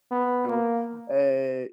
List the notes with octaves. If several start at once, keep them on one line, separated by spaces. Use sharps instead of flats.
B3
A#3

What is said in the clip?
eu, é,